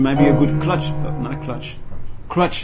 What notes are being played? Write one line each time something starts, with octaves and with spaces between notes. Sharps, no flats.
D2 D#3 A#4 C5 D#5 F#5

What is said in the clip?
might be a good clutch, uh, not clutch, crutch